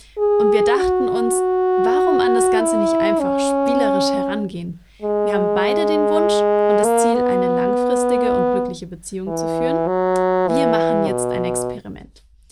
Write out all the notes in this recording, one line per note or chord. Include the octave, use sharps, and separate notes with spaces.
G#4
F#4
E4
C#4
G#3
A#3
B3
E3
F#3
E3
B2